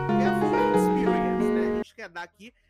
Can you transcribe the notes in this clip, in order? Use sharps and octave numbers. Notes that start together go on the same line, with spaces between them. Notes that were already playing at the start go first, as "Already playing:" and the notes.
Already playing: C#3 F#4 A#4
G#3 F4
F#4
D#4 G#4
A#4
B4
F#3 G#4
A#3 F#4
G#3 A#3